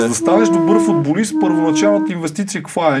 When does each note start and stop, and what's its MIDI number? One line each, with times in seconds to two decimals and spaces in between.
0.19 1.00 64
1.31 2.06 63